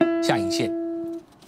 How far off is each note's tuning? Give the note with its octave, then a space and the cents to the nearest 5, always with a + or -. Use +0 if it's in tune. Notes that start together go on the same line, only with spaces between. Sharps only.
E4 +25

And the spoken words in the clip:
下影线？